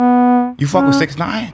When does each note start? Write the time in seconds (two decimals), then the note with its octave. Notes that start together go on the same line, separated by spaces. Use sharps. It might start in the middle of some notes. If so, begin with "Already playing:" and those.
Already playing: B3
0.72 C#4